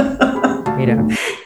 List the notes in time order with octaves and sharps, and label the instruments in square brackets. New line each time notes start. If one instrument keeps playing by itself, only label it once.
[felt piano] G4 G#4 B5
[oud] D2 [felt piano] F#4 F5 A5
[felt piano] A#2 A3
B1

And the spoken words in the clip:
Mira,